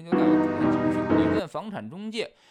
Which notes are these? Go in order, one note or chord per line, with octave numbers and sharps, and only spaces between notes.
G1 G2 E3 B3 D#4 F#4
E2 B2 G3
F#1 F#2 E3 A3